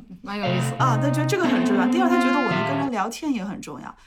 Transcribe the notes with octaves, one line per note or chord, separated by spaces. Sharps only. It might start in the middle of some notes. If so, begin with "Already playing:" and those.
C3 A3 F5
C3 D#4
A3 B3 C4
F4
D#3 G4 E5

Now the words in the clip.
蛮有意思啊。他觉得这个很重要。第二，他觉得我能跟人聊天也很重要。